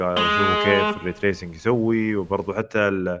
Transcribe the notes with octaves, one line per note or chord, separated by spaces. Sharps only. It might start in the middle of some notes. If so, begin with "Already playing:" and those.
G#3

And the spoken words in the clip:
وشوفوا كيف ال ray tracing يسوي وبرضو حتى